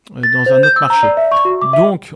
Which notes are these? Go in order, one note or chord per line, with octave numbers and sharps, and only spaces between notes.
A6
C5
G6
E6
A#5
D5
E5
C#6
F#4
D6
E5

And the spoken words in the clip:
dans un autre marché. Donc